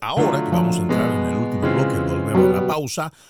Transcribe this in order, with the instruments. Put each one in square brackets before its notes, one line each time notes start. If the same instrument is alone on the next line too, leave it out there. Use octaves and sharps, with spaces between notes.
[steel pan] D3 [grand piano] F#3 A3 D4 F4
[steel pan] F3
[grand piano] B2 G#3 B3
C#3 E3 G#3 C4 F4
[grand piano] B2 G3 B3 [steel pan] F#3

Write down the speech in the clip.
ahora que vamos a entrar en el último bloque al volver de la pausa,